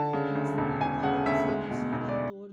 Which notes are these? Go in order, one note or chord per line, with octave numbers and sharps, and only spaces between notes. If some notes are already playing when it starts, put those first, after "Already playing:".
Already playing: D3 A5
C#3
D2
E1
E1 G#5
C#3 F#5
D2 E5
G#3
B2
B1
D5